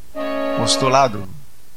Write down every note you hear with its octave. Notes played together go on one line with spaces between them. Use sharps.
A3 B3 C#4 C#5 D#5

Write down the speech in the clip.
postou lá do.